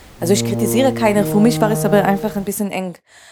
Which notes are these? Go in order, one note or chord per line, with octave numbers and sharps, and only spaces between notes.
A#2
D#3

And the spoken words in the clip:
Also ich kritisiere keiner. Für mich war es aber einfach ein bisschen eng.